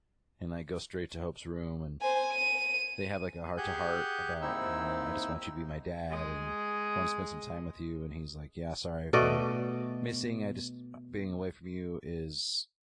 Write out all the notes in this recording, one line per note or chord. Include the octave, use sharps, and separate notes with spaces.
C5 G#5
D#7
G4 G#4 F#5 G#5 F#6 G6
D#2 G#2 C4 D#4 E4 E6
G#3 G#4
B2 A3 D5 D#5